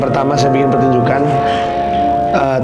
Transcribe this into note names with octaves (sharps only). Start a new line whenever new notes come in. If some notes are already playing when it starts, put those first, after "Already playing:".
A#2 D#5 F5
F3 A3
C3
F3 A3
C#3 C#5 D#5
F3 G#3
D3
F3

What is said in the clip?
pertama saya bikin pertunjukan eh,